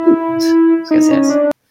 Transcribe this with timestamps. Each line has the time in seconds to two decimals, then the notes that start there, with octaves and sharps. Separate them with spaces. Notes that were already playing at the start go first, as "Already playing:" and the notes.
Already playing: E4
0.91 D#4
1.11 C#4
1.30 D4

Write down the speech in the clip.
hot, ska sägas.